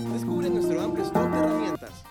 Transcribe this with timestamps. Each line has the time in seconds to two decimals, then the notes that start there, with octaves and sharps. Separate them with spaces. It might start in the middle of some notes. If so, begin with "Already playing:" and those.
Already playing: A#2
0.11 A#2
0.28 F3
0.46 F3
0.64 D#4
0.80 C2
0.98 G4
1.15 F2
1.33 D#4